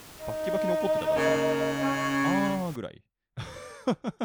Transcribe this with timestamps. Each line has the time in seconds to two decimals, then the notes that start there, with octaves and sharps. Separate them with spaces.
0.24 D#4
1.16 C#3 A#3
1.82 C#4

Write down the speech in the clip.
バッキバキに怒ってたからさ、あーぐらい。